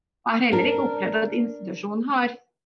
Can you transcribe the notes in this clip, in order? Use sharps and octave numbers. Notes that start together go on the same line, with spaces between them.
D4 A#4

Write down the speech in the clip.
Og jeg har heller ikke opplevd at institusjonen har